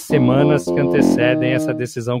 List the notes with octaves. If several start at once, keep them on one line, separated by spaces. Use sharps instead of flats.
B1
F2
F2
F1
D#3